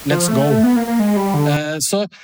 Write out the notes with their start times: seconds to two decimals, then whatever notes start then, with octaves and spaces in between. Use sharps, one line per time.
0.11 F3
0.28 A3
0.64 B3
0.76 A#3
0.87 A#3
0.99 G#3
1.17 G3
1.34 D3